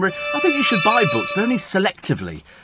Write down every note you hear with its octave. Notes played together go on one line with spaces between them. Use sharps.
D5 D6 E6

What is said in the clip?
Re- I think you should buy books, but only selectively